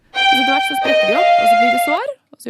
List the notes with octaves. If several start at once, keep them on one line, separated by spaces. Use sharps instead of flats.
G5
D#5
F5